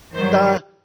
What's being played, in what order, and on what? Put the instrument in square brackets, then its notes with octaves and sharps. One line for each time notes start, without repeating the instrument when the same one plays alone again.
[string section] G2 D#3 F#3 C5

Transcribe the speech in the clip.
da